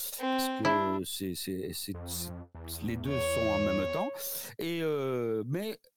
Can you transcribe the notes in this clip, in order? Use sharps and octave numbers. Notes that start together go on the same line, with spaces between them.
C4
D4 E4
F2
E2
C#5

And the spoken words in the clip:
parce que c'est les deux sont en même temps. Et euh, mais